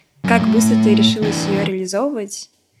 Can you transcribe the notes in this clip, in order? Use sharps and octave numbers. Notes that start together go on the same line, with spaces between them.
F#2
A2
E3 D4